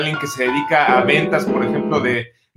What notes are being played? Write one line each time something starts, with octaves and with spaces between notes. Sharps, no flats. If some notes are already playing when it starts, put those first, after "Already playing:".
C#6 F6
A5 B5 F#6
F3 G3 G#3 F#4 B4 D5
F3 G#3 A3 D#4 G4 B4
F#2 A2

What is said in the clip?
alguien que se dedica a ventas, por ejemplo, de,